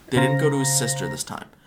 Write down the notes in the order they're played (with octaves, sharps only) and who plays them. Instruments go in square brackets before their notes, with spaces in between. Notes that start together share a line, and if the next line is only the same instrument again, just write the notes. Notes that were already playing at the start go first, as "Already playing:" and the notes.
[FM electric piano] C#3 C5 F5 A#5 A#6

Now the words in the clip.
They didn't go to his sister this time.